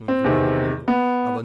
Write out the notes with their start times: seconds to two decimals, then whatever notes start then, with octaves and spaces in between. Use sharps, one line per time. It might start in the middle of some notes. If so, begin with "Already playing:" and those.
0.08 C4
0.24 E2 C3 D#3
0.88 B3